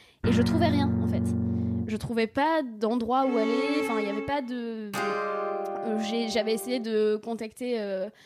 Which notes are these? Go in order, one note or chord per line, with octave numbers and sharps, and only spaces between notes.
F#2 A#2
C#4 A4
G3 G#3 F4 G4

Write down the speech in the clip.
et je trouvais rien, en fait. Je trouvais pas d'endroit où aller, enfin, il n'y avait pas de, j'avais essayé de contacter euh,